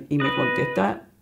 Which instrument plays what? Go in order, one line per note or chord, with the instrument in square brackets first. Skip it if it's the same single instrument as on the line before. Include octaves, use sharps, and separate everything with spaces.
[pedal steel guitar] B4 D#5